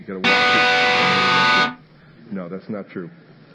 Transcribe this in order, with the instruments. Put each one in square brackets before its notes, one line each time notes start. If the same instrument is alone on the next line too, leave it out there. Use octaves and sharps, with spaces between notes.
[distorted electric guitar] B3 D4